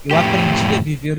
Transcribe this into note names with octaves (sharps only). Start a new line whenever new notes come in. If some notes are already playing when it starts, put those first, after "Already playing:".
F2 A2 G4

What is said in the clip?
eu aprendi a viver